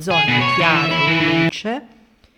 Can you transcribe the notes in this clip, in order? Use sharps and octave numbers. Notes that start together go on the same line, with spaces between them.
G#4
B2
C#5
E3
E5
E4
E3
E3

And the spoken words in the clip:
zone chiare o in luce